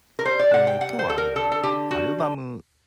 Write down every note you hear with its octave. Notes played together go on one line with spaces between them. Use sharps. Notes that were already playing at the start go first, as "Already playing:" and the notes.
A#4
G3 C5
D5
C3 F#5
G5
G3 F#5
C5
G3 A4
A#4
D3 A4
A4
D3 G4
G3 F#4
D3